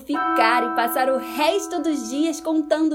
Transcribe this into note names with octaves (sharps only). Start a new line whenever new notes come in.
E4 F#5 E6 G6